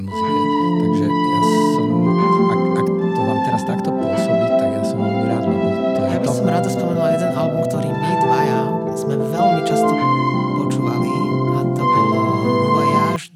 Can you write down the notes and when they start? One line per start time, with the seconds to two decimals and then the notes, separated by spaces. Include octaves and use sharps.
0.11 A3 B5
0.27 D3
0.44 D3
0.60 F3
0.76 A3
0.92 D3
1.09 D3 B5
1.25 F3
1.42 A3
1.58 D3
1.74 D3
1.90 F3
2.06 G4 C6
2.22 G3
2.39 G3
2.55 C4
2.71 G4
2.87 G3
3.03 G3 A5
3.20 C4
3.36 G4
3.53 G3
3.68 G3
3.84 C4
4.01 E4 E5
4.17 G3
4.33 G3
4.50 C4
4.66 E4
4.82 G3
4.97 G3 F5
5.14 C4
5.31 E4
5.46 G3 E5
5.63 G3
5.80 C4
5.95 C4
6.12 B2
6.28 B2
6.43 G3 F5
6.60 C4
6.76 B2
6.92 B2 E5
7.09 G3
7.25 C4
7.42 B2
7.57 B2
7.73 G3
7.90 E4 A5
8.06 E3
8.23 G4
8.38 A3
8.55 E4
8.71 E3
8.87 G4
9.04 A3
9.20 E4
9.36 E3 F5
9.52 G4
9.68 A3
9.84 D4 C6
10.01 C3
10.17 F4
10.34 G3
10.50 D4
10.66 C3
10.82 F4 C6
10.99 G3
11.14 D4
11.31 C3
11.47 F4
11.64 G3
11.79 B3 C6
11.95 A2
12.12 E4
12.28 G3 C6
12.44 B3
12.61 A2
12.77 E4
12.93 G3